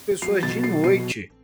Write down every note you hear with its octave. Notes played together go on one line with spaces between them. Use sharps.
F#3 C7
B2 A6
F#3 C7
B2 C7